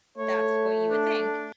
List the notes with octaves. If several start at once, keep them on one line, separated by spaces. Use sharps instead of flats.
A3 C#5
D4